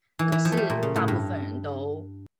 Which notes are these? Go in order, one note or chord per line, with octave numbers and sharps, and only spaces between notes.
E3
E3
F3
A3
G3
A#2
C#3
A2
G2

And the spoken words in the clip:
可是大部分人都